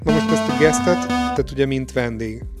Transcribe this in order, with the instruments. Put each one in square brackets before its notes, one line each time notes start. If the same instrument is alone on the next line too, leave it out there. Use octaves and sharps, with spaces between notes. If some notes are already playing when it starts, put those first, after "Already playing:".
[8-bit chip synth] A3
A3
B3
B3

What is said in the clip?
Na most ezt a guestet, tehát ugye mint vendég,